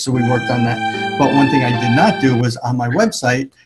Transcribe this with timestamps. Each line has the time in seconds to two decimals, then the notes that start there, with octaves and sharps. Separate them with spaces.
0.13 A2 G5
0.39 A2
0.66 A2 G5
0.94 G3
1.20 A2 A5
1.46 A2
1.73 F4 G5
1.99 G3
2.26 A2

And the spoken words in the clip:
So we worked on that. But one thing I did not do was on my website,